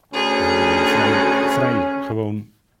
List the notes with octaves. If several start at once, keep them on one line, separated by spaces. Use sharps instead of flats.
D2 C#4 G#4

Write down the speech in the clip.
hebben we vrij, vrij gewoon